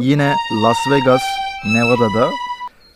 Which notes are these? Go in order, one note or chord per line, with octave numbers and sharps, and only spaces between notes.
A#5
G5
E6
B5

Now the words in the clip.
Yine Las Vegas, Nevada'da